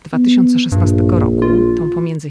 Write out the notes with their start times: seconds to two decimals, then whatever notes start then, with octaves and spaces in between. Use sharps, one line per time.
0.14 B3
0.72 A#1 G2
1.42 F4